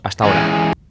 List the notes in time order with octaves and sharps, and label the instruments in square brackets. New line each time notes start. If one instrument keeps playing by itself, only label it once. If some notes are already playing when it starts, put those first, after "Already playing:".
[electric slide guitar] E3 G#3 C#4